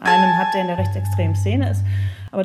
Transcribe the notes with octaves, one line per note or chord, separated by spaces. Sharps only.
G#5 A5
G2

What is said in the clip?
einem hat, der in der rechtsextremen Szene ist. Aber